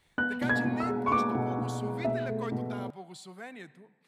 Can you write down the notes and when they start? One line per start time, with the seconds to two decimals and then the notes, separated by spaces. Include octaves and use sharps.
0.18 B3 F#6
0.41 B2
0.49 G#6
0.64 B2
0.80 E6
0.88 G#3
1.06 C#6
1.11 B3 D6
1.35 B2
1.58 B2
1.82 G#3
2.05 B2 E5
2.29 A3
2.52 B2